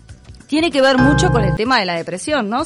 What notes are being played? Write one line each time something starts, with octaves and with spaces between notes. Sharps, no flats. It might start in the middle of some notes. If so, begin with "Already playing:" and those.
B1 C3 D#3 C5 G#5 G6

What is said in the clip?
tiene que ver mucho con el tema de la depresión, ¿no?